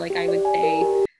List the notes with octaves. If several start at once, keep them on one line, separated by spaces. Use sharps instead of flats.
G4
D5
G#5
A#4
G4